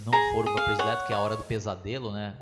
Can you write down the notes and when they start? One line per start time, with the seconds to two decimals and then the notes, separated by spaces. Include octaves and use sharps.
0.13 G#4 A#5
0.46 G#4
0.57 F5
0.79 C#5 F#5
1.11 C#5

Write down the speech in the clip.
não for o meu predileto, que é A Hora do Pesadelo, né?